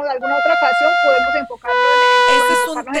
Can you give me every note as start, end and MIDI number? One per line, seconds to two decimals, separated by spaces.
0.24 1.44 77
1.68 2.65 71